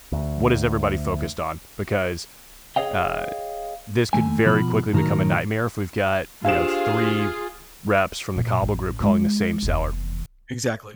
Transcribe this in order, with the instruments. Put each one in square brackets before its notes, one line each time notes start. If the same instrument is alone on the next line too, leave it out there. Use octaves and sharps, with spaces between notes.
[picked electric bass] D2
[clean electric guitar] G#4 A4 C#5 D#5 F5 G5
D#2 F#3 A3 G#5
B2 F3 B5
A2 D#3 F#3 A#4
[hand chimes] D4 G4 C5 [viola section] F4 G#4 [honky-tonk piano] F5 E7
[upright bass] A#2
A1
G#3 F4
F1 E2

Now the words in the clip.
what is everybody focused on? Because uh, this could very quickly become a nightmare if we've got you know three reps from the Cauble group calling the same seller. Exactly.